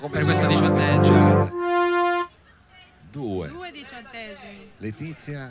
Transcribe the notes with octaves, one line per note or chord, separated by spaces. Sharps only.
G2 D3 F3 F#4
F#4
F4